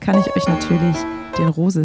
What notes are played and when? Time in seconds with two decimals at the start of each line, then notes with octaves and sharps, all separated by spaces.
0.13 C#5
0.46 D#2
0.94 E4
1.33 C5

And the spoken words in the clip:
kann ich euch natürlich den Rose